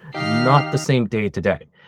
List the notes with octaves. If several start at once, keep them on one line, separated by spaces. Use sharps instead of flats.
D#3 D#4 G4 F5 F6 C7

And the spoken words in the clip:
not the same day to day.